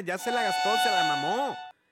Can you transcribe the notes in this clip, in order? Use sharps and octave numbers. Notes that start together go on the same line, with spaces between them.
F#5 A5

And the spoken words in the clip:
Ya se la gastó, se la mamó.